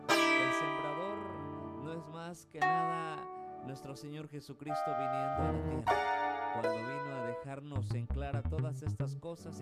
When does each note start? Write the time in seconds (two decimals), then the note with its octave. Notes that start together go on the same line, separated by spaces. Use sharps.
0.09 D#4 E4 G4
2.62 F#4
4.69 D#5 F5 G5
5.34 E2 D#3
5.87 G#4 D5 F5 F#5 A#5
6.63 E4 B4
7.76 G#2
7.90 A#2
8.10 C#2
8.33 A#2
8.45 E2
8.58 C3
8.86 G#2
9.00 C#3